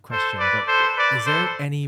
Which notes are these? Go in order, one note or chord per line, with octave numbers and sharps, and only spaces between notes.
A4 C5
B4 D5
A4 C5
B4 D5
A4 C5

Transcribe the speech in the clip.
question, but is there any